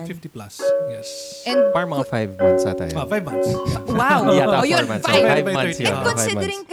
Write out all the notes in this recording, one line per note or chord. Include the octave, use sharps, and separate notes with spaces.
D#4 G4 A#4 C#5
D#4 G4 A#4 C#5 C#6
C#4 F#4 A#4 C#5
C#4 F#4 A#4 C#5
C#6
C6
C#6
C#4 F#4 A#4 C#5 D6
C#4 F#4 A#4 C#5
D#4 G#4 B4